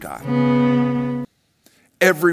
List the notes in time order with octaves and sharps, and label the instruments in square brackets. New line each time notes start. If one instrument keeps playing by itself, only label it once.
[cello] C#3 B3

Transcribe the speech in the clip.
God. Every